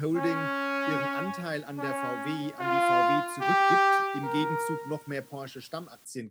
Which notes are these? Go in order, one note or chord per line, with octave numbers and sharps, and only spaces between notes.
C#4
C#4
F4
G4
A#4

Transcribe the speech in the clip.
Holding ihren Anteil an der VW, an die VW zurückgibt, im Gegenzug noch mehr Porsche Stammaktien